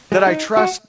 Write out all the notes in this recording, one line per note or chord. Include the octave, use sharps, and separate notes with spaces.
G#3
D#4
F#4